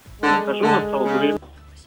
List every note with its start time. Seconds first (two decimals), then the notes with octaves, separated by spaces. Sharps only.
0.21 D3 G#3
0.63 D3
1.05 C#3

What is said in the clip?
хожу на столбы,